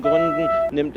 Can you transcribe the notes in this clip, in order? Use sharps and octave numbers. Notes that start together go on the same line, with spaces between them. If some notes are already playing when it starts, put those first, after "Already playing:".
E5